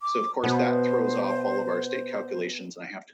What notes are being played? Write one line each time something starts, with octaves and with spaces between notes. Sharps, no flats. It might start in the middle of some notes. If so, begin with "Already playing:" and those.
D6
B2 B3 C5